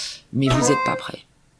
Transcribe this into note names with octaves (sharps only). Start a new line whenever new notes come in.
E5
D#4
B3
C5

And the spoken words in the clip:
mais vous n'êtes pas prêt.